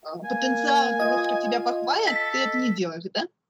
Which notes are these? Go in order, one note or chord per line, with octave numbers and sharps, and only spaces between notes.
A#3 G#5
F4 D#5
A4 B6